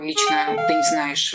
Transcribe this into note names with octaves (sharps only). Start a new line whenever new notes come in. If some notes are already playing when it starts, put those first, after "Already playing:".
G#4
G5
G5
A4
F5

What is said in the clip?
лично ты не знаешь,